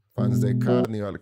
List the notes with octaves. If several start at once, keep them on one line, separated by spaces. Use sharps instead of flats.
B2 G#3 B3
F#3 B3 F#4 B4 E5